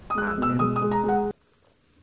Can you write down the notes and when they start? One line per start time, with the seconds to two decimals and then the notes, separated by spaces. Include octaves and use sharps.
0.10 D#6
0.15 G#3 F#6
0.27 E6
0.37 B2 E6
0.59 G#3 D#6
0.76 D#6
0.82 G#3
0.91 A#5
1.04 G#3 F#5